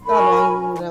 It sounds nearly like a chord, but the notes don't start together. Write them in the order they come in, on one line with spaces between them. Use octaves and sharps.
B5 A#4 G#5 C#6